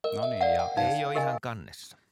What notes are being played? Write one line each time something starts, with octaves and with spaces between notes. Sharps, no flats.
A#4 D#5
E5
D5 F5 F#5
G5
D#4 F5
G4 A#4 D#5 G#5